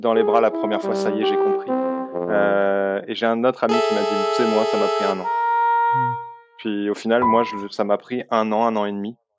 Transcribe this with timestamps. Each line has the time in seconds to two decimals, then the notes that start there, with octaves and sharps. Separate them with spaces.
0.15 G#4
0.52 E4
0.83 G3
1.21 G4
1.69 C4
2.13 F2
3.69 G#4 A4 E5
5.24 A#4
7.22 B5